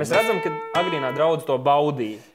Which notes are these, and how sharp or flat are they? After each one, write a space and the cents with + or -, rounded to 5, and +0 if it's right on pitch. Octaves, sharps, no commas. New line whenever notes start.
A4 +30
E4 +0